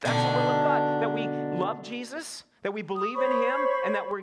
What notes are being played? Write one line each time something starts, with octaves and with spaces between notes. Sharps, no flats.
B2 D3 D#3 D4
D#6
C5 C#5 B5 C#6